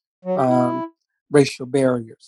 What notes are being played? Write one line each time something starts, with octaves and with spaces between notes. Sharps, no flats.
F#3
G4
E4